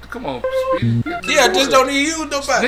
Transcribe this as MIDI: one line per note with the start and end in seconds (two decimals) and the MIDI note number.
0.44 0.77 72
0.82 1.01 46
1.06 1.19 77
1.24 1.39 88
1.44 1.58 66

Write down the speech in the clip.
Come on, Speedy. Yeah, just don't need you nobody.